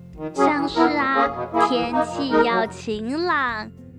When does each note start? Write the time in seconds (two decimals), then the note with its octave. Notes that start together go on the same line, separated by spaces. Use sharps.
0.17 D#3
0.37 F#3 C#4 G#4
0.56 E3
0.76 B3 E4 A#4
0.95 A#2
1.14 A#3 C#4 G#4
1.34 B2
1.53 A#3 E4 G#4
1.73 E3
1.92 A#3 D#4
2.11 A#2
2.31 G#3 D#4 A#4
2.50 F#3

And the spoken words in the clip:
像是啊。天气要晴朗，